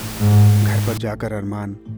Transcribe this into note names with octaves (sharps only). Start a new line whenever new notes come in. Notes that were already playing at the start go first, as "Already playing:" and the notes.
G#2